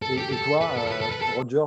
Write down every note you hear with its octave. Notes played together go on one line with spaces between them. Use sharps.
A4
G4
A4
B4
A4
A4
B4
A4
B4
A4